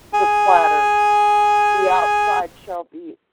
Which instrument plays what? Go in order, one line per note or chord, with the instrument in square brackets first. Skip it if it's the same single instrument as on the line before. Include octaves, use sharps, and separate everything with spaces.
[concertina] G#4 G#5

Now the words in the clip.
the platter, the outside shall be